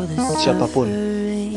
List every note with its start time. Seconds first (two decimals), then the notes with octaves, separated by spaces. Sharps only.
0.18 B3
0.23 C4
0.29 D#3
0.35 D#4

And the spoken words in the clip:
siapa pun.